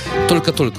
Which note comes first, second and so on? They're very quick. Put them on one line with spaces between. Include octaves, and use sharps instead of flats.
F3 B3 G4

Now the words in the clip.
только-только.